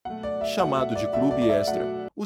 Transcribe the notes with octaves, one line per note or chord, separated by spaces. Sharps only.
B2 F#3 A3 F#5
D5
E5
B2 F#3 A3 F#5
E5
D5
B2 F#3 A3 E5
D5
D5
E5
B2 F#3 A3 F#5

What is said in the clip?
Chamado de Clube Extra, o